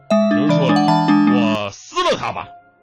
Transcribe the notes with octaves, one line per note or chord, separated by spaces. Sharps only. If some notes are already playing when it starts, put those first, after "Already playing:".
G#3 E5
D4
E3 D5
G#3 D4
F#5
E3 A5
G#3 D4
G#3